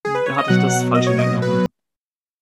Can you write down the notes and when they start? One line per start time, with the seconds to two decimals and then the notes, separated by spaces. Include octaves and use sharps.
0.05 G#4
0.15 B4
0.26 C#5
0.38 D#5
0.48 B2 F#3 F#5
0.95 D#5
1.07 C#5
1.19 D#5
1.42 B4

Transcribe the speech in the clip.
hatte ich das falsch in Erinnerung?